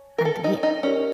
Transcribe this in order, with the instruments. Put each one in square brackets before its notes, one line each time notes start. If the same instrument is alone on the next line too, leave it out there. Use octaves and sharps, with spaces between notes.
[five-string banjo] A#4
A4
D#4
D#4
[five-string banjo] C#4 [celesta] G4 A#4 D5